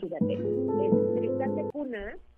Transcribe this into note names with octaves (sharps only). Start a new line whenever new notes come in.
G#2 B4
F4
G#4
C4
A4
G#3
G#2 B4
F4
C4 C5
G#3